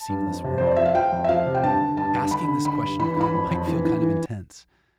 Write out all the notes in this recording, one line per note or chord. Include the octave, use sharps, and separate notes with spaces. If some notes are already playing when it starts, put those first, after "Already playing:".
Already playing: A5
G2
F2
C3
F2 C5
D5
F3 E5
F5
F3 G5
F2
E5
F3 F5
C3
G5
G2 A5
D3
G2 A5
G2
D3 B5
D3
D3 B5
G2
E3 B5
E3 B5
F2
F2
E3
E3
E3